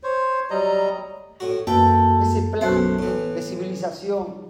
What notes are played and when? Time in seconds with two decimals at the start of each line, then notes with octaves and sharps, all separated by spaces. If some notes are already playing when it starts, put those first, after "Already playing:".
0.03 C5 C#5
0.51 F#3 G3 D#5 A#5
1.40 A2 F#4
1.67 F#2 A#3 F#4 A4 B4 G5
2.61 B1 F#2 B3 C5 F#6
2.99 A2 E3